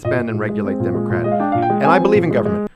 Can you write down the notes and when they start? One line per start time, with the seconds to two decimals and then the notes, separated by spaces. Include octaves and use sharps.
0.05 A#2 D#5
0.19 A#2
0.34 G#3
0.49 G#3
0.64 C4
0.80 A#2
0.94 G#3
1.10 A#2
1.24 G#3 D#5
1.32 F5
1.40 D4 G5
1.52 A#2 F5
1.62 G5
1.70 G#3
1.84 C4 G#5
2.00 F3
2.15 A#2
2.31 G#3
2.45 G#3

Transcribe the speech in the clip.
spend and regulate Democrat, Mm-hmm. and I believe in government.